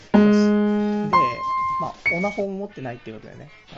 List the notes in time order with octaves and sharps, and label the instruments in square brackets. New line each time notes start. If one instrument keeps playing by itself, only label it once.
[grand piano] G#3
C6
C#7